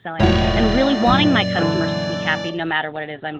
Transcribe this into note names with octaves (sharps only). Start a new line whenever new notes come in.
E1 A2 F3 F#3 F#4 C#5 D5
F#2 A#2
D3 E3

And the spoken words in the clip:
selling and really wanting my customers to be happy no matter what it is I'm